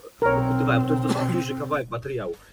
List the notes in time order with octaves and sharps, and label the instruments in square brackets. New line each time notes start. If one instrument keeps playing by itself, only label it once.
[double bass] B1 [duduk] C4 [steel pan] A#4 C#5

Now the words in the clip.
zawsze okutywałem. To jest dosyć duży kawałek materiału.